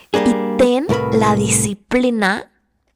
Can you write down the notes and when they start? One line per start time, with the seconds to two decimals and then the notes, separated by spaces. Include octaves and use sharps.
0.14 G3 A#3 D4 G#4
0.89 C2 A2 A#4 B4 B5